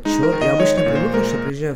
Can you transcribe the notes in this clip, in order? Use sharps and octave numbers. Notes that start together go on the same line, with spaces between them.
G#3 D#4
A#4
D#3
D#5
G#3 C#5
C#5
A#2
C5
G#3 A#4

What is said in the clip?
чё? Я обычно привыкла, что приезжаю